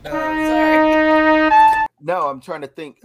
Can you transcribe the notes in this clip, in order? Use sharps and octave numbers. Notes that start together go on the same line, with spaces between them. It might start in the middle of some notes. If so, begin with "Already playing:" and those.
D#4
A5